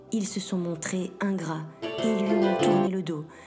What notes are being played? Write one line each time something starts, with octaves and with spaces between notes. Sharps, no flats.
A3 C#5 D5
F#3 A3 C5
A3 F4
G4 B4 C5 D5
D3 F3 C4 A4
C#5